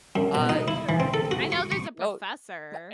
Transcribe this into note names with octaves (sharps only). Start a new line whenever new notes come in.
F#2
B2
D#4
E4
E3
C4
A4
F#4
C#6
C#6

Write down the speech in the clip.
Uh, I'm pretty Who? sure. I know there's a No, professor.